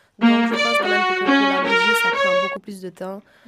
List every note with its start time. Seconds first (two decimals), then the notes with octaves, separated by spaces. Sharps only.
0.21 A#3
0.55 D5
0.84 F#4
1.27 C#4
1.66 A#4
2.16 C#5